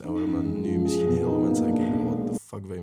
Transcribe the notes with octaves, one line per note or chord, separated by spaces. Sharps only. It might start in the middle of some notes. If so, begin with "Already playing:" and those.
D#4
F#2
G#3
F3
G#4
B2
D#4
A#3
D4
B1
G#3